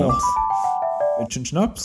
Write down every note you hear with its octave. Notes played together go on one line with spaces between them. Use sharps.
D6
B5
A5
G5
F#5
E5
D5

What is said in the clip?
Schnaps. Willst du einen Schnaps?